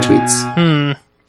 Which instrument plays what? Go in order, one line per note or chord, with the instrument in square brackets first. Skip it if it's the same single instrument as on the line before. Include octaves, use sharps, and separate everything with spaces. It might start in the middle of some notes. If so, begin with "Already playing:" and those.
Already playing: [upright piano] B2 G#5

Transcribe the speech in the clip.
tweets. Hmm.